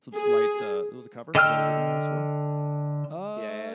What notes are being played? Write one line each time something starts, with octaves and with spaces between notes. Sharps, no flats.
G#4
D3 D#5 G5 E6 F6